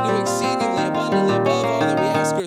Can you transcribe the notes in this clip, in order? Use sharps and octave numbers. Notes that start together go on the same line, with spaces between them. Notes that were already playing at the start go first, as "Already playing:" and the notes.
Already playing: A#2 C4
G3
F4
C4
A#3
D#3
F4
G3
A#2
C#4
A#3
D#3
D#4
D#3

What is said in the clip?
do exceedingly abundantly above all that we ask or